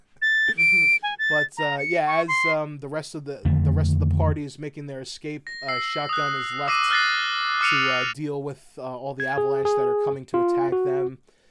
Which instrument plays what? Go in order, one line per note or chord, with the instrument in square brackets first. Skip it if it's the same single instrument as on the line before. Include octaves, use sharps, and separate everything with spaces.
[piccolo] A6
D7
G#5
A6
A#5
C#7
C#6
C6
[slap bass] F2 D3 D#3 A3
[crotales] A#6
E6 C7
D#6 F#6
D6 E6 A#6 C7 D#7
F6 F#6 A6 A#6 C7
D6 F6 C#7 D#7 F7
[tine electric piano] G#6
G#4
G#4
F4
F#4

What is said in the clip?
But uh, yeah, as um, the rest of the the rest of the party is making their escape, uh, Shotgun is left to uh, deal with uh, all the avalanche that are coming to attack them,